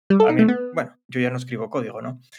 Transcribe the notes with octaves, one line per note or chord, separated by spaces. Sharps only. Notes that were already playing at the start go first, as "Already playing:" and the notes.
G3
A4
D#4
A3
B3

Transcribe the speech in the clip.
a mí, bueno, yo ya no escribo código, ¿no?